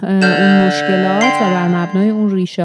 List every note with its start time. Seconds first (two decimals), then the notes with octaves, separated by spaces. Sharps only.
0.22 D3 F6 G6 E7
1.21 G5 C6 C7